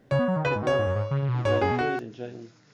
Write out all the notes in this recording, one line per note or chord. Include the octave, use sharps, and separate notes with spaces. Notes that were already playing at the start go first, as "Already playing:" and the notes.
C#3 C#5
B3
F#3
D#3
C#3 B4
G#2
D#3
C#3 C#5
G#2
F#2
G#2
C#3
C#3
B2
G#2 C#5
F#2 G#4
B2
F#4